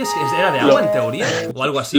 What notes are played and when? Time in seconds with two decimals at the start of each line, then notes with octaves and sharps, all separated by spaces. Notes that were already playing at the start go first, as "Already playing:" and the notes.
0.01 G#4 A#5
0.55 G#3
1.17 A2 E3